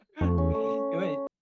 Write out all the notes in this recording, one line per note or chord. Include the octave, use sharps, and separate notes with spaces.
F2 A3
E2 C#4
A3